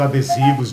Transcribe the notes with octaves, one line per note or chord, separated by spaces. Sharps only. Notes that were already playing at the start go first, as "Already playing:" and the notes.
F5
G#5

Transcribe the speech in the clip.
adesivos